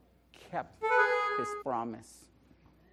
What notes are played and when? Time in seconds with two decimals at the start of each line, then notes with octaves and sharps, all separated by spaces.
0.83 A4
0.90 B4
0.98 G#4